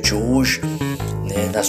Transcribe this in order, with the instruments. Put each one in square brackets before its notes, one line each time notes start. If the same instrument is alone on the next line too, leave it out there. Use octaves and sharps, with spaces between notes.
[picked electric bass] C2
D#3
C#3
G#1
F#2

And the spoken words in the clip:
de hoje, né, nas